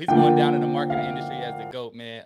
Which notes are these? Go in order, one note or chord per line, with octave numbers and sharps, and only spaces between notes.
D3 F3 A#3 G5
F5